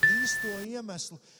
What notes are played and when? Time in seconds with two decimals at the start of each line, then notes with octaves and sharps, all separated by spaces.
0.03 A6